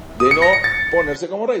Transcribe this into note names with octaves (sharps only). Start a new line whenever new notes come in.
D#6
C#7
A#6
C#7
A6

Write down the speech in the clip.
de no ponerse como rey.